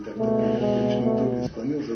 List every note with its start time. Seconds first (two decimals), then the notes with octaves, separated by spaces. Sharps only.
0.16 C#2 B2 G#3 A3
0.59 G#3
1.02 A3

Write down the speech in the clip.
так, так или так, в конечном итоге склонился,